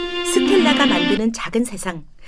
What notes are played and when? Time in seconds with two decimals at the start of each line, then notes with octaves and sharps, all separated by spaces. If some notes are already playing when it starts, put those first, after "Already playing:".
Already playing: F4
0.35 C4
0.46 D4
0.59 A#3
0.67 C4
0.89 D4